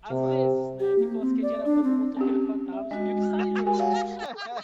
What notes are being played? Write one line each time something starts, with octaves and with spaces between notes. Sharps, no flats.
C3
G4
A#3
C4
D5
D4
C4
C4 C#4 G4
E5
G#3 D4 F#4 D#5
G4 A#4 G#5
F5 F#5